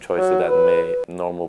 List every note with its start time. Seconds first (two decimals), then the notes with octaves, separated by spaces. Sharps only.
0.17 F#3
0.48 B4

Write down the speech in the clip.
choices that may normal